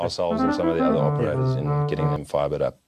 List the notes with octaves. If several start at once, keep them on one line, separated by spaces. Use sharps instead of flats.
A3
C4
D4
E4
C4
A3
D3
C3
D3
D3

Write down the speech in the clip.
ourselves or some of the other operators yeah. in getting them fibered up.